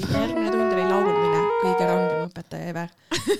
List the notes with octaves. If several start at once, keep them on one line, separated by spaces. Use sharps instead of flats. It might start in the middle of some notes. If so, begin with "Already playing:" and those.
C#4 E5
E4
E4
F#4
E5
G#5
G#4 A#5
A#5
B5
B5
A#4 A#5
F#5
D#5
B4